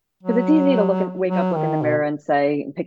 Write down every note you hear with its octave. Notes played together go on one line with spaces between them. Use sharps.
F#3
F#3
D#3
B2